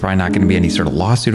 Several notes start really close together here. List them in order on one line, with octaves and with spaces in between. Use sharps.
G#3 D4 D#4 B3